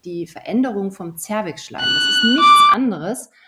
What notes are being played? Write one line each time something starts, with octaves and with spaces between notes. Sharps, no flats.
F#6
D6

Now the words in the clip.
die Veränderung vom Zervixschleim. Das ist nichts anderes